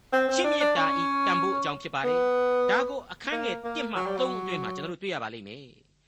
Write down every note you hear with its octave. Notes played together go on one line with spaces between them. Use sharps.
C4
C4
D4
D4
C#4
B3
A#3
A#3
F#3
G3
F#3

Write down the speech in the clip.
ချစ်မေတ္တာဤတန်ဖိုးအကြောင်းဖြစ်ပါတယ် ဒါကိုအခန်းငယ်1မှ3အတွင်းမှာကျွန်တော်တို့တွေ့ရပါလိမ့်မယ်